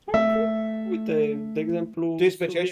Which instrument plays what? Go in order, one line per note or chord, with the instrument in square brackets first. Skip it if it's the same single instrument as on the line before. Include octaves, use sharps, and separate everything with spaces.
[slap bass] A3 [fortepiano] E5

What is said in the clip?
uite, de exemplu, Tu ești specialist?